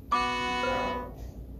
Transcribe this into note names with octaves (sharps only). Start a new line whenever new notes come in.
B3 F#4 D6
B4 C5